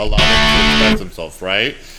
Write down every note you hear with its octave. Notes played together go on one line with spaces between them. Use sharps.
A3 F#4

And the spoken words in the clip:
allow them to express themselves, right?